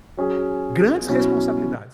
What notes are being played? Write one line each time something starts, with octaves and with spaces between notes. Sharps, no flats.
F#3 C#4 G#4
B2 F#3 C#4 E4